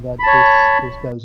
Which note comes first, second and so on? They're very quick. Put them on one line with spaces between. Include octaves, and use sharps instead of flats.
B5 A5 C#5